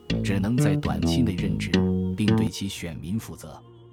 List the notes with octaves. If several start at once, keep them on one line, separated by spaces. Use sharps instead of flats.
A1
D3
D#1
E2
G#1
F#2
A2